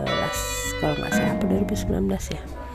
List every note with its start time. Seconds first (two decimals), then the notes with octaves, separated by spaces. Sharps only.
0.08 B4 C#5 D5 E6 A#6 F7
1.12 F#2 A2 G#3 A#3 D#5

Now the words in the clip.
kalau nggak salah apa 2019 ya?